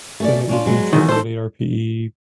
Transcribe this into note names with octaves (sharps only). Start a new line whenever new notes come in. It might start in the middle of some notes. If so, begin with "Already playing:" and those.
A3 C#4 D5
C#4 D4 F4
F#3 G#3 B3
E2 G#2 D#3
A4 C5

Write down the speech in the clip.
then it would be triple at 8 RPE